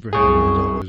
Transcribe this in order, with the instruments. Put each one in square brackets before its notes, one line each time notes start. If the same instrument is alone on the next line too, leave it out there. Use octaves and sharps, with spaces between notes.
[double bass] C2 F#2 [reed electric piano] G#4 C#6